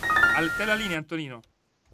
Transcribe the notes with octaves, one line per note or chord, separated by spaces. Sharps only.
A#6
D#6
A6
F6
A#6